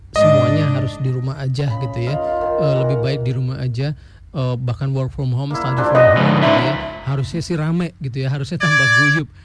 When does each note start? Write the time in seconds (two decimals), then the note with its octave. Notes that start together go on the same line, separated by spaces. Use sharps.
0.16 G#2 D4 D#5
1.66 C#3 B5
2.07 D#4 F4 A#4 F5
2.24 F4
2.41 D#3
2.75 E3 F#5 A#5
5.50 A#3 E4
5.77 F3 D4 G4
5.95 B3 D#5
6.17 G#2 C#3 A#5
6.42 C#3 F3 F#3 D#4 E5
8.61 D5 G#6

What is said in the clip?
semuanya harus di rumah aja gitu ya. E, lebih baik di rumah aja. E, bahkan work from home study from home gitu ya. Harusnya sih rame gitu ya harusnya tambah guyup.